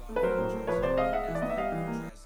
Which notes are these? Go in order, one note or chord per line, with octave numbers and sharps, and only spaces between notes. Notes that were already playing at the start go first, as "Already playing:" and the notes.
A3
B4
F#3 A#4 C5
A2
A3
F3 B4 C#5
C3 C5 D5
G#3 D#5 F5
G#3 E5 F#5
E3
D5
B3 D#5
E5
G3 D#5 F5
E3
A#3